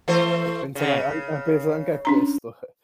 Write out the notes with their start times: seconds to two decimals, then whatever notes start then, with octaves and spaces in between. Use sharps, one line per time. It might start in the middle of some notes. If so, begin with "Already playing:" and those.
0.08 E3 A3 C5
0.75 C#3
2.05 C#4 D4 A#5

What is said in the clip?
ci ho pensato, eh. a, pensato anche a questo,